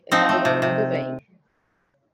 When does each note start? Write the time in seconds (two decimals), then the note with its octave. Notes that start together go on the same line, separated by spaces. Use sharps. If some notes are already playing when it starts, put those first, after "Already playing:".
0.12 F3 C4 D#4
0.29 A3
0.45 C3
0.62 C3